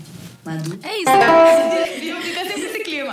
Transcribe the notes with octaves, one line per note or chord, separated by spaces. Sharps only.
C4
G4
A#3
E4